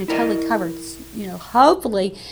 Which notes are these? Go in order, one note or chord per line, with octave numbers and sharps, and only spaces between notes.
E4 A#4 D5 D#5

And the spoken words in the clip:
know, totally covered. You know, hopefully